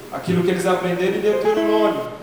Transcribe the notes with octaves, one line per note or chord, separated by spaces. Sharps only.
C5
G#4
E4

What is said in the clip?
aquilo que eles aprenderam em Deuteronômio,